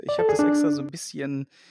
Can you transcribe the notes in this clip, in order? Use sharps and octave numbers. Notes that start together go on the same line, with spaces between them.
D5
A4
G#4
D4